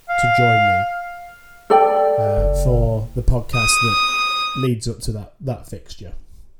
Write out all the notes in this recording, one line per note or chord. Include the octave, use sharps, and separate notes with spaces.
F5
A4 D5 G5
F#1
D#6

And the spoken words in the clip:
to join me uh, for the podcast that leads up to that that fixture.